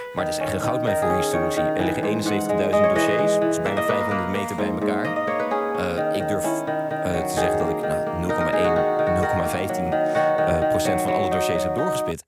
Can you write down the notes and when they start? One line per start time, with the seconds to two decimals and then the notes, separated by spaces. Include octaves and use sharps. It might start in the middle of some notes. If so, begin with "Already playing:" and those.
Already playing: B4
0.17 D#3
0.40 C#4
0.63 D#3
0.87 D#3 A#4
1.02 G#4
1.10 C#4
1.33 D#3 C#5
1.57 D#3
1.79 E3
2.03 G#2
2.26 G#2 F#5
2.49 G#3
2.73 G#3 D#5
2.84 C#5
2.96 E3 D#5
3.07 D#5
3.19 G#3
3.42 E3
3.66 A#3 E5
3.77 D#5
3.88 A#3 B4
4.00 A#4
4.11 A#3 B4
4.35 A#3
4.58 G#2
4.81 G#2
5.05 A#3 D#5
5.16 D#5
5.27 A#3 C#5
5.40 B4
5.51 C#4 G#4
5.75 C#4
5.97 D#3
6.20 D#3
6.44 C#4 E4
6.67 D#3
6.91 D#3
7.14 F#3
7.37 D#3 G#4
7.60 A#3
7.83 D#3
8.06 A#3
8.29 D#4 A#4
8.41 A#4
8.52 D#4 G#4
8.64 F#4
8.76 D#3 F#4
8.99 D#3
9.07 F#4
9.22 D#3 A#4
9.45 A#3
9.69 F#3
9.92 D#3
10.15 D#3 F#4
10.38 D#3
10.62 D#3
10.85 F#3
11.08 F#3
11.31 D#4
11.55 F#3
11.78 D#4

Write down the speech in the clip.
Maar het is echt een goudmijn voor historici. Er liggen 71.000 dossiers. Dat is bijna 500 meter bij elkaar. ik durf uh, te zeggen dat ik nou, 0,1, 0,15 uh, procent van alle dossiers heb doorgespit.